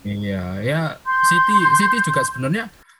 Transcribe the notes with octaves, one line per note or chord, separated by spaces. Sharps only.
C6 G6